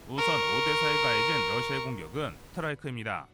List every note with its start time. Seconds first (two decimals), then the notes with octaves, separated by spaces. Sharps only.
0.18 A#4 C#6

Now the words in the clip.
우선 오데사에 가해진 러시아의 공격은 스트라이크입니다.